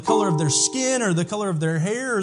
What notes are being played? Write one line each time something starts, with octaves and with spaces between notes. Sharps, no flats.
D#4 G4 A4 G5 A#5 B5